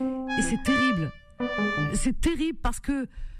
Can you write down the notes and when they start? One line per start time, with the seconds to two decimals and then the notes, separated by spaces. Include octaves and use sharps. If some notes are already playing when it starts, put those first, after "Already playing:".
Already playing: C4
0.29 G#5
0.66 D5
1.40 B3 D5
1.58 G#3
1.77 D3